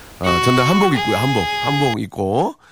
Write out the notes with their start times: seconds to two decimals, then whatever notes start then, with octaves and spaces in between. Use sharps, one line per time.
0.25 F#4
0.96 G#4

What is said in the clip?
어, 전날 한복 입고요. 한복. 한복 입고,